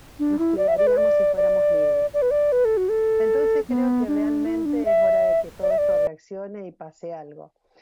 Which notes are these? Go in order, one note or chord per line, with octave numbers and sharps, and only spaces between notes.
D4
E4
D5
E5
D5
B4
D5
D5
D5
B4
D5
B4
A4
F#4
A4
B3
D4
E4
D4
E5
D5
E5
D5